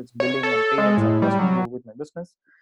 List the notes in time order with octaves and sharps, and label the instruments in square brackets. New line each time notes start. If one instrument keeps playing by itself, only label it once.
[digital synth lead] C#5
A4
G#3
A2
G3
F#3